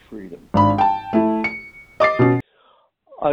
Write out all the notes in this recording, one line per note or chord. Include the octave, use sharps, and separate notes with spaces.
G#1 D4 B5
G5 A5
A3 E4
C#7
D#5 D6 A6 C7
B2 C#4